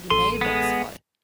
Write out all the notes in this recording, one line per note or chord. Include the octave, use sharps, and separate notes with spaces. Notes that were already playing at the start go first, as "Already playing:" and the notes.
A1 A4 C6 D#7
G#3 B3